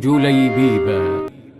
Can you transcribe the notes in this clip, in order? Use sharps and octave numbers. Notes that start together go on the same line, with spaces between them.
D#4 C#5 F5
G4
D#4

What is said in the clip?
جليبيبا